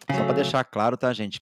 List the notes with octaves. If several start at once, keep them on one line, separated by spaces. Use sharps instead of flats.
C#3 F#3 A3